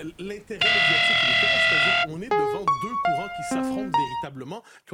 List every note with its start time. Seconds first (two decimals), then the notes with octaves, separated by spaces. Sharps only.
0.62 E5 F5
2.31 G#4
2.68 C#6
3.05 F5
3.51 C4
3.94 A#5